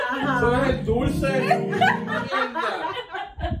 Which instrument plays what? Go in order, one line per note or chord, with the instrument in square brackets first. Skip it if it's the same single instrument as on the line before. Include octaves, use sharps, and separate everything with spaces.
[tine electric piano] D3 G3 C4
D3 D#3 F3 G#3 D#4
F3 F4
G3 G4
A#3 A#4
A#2 F3 G#3